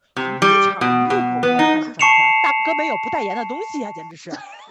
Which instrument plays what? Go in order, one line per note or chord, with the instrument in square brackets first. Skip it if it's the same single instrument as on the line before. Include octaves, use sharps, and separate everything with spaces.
[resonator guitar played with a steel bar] C3
G3
B2
B2
B3
D#4
[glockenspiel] A5 C#6 C7 C#7 E7 F7